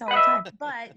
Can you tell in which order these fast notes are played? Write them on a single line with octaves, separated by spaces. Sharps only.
B4 F#5 D#5 E5